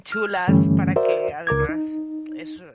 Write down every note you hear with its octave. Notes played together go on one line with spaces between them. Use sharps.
F6
G2 D3 E3 G3 A3 C#4
F#4 A#4 C5 D5 E5
C#2 A#4 D6 G#6
D#4